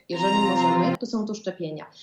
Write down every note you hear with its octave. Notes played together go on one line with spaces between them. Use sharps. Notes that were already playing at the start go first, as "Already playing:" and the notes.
C3 F3 C4 F4 A#5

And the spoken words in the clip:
Jeżeli możemy, to są to szczepienia.